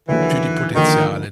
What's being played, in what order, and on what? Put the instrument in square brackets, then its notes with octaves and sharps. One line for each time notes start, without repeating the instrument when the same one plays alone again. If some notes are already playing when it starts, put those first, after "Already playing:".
[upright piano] D#2 D3 F#3 [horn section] E3
[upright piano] D2 D3 F3 A#3 D#4 [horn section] D#3